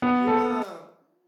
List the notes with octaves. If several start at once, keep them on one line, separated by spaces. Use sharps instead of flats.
B3
A4